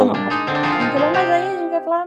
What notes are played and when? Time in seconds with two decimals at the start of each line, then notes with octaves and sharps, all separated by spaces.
0.14 A#2 D4
0.30 G#3 D#4
0.47 D3 C4
0.55 D4
0.63 F3 G#3 D#4
0.72 F4
0.80 A#2 D#4
0.96 F3 G#3
1.14 C3 G4